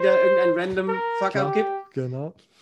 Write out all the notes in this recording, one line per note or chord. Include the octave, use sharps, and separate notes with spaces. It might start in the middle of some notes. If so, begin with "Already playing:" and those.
Already playing: C5
A#4
G4